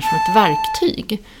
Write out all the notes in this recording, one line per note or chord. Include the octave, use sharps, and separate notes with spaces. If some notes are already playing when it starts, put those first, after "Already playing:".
A5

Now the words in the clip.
som ett verktyg.